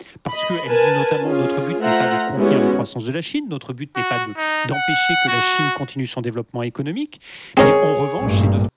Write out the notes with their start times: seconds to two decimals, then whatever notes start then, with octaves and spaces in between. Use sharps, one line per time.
0.29 D#5 B5
0.66 A#4 B4 G#5 A5
1.22 C#4 F4 G#4
1.81 A3 F4 C5 E5 F#5 A#5
2.36 G3 G#3 B3 C#4 E4 F#4
3.96 F#4
4.37 D#4
4.73 F#5
5.28 F#4
7.57 C4 D#4 G#4 A#4 C#5
8.20 A1 G2 A#2